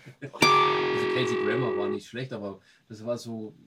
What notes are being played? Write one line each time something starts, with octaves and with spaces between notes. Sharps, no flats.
F#4 G#4 A#5 D6